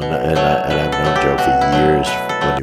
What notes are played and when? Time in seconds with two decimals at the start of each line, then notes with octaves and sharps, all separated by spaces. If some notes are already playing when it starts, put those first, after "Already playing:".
0.02 B2
0.35 F#3 A3 C#5
0.70 B2 B4
0.92 A4
1.05 F#3 A3
1.16 G4
1.38 B2 F#4
1.61 E4
1.72 F#3 A3
2.06 B2 B4
2.29 A4
2.41 F#3 A3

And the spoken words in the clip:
and and I and I've known Joe for years when he